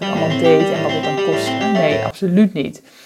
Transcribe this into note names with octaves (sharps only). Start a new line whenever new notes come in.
G3
A2
C4
G4
G3
A2
C4
G4
G3
A2
C4
G4
A3
A2